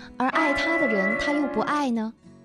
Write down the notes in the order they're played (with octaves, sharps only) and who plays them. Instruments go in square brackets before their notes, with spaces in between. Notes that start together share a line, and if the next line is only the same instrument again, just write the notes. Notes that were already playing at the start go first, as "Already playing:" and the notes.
[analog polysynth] C#4 D4 F4 [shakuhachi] E5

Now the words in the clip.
而爱他的人他又不爱呢？